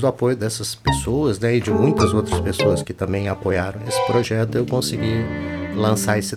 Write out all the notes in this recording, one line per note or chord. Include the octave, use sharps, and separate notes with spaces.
C#2 A#5
G#3 A3 G4
F#2 D6 D#6
F2
D3 G#3 C5
D4
B4 C5 F#5 G5 B5
D2
F2 D4
G3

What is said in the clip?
do apoio dessas pessoas né, e de muitas outras pessoas que também apoiaram esse projeto, eu consegui lançar esse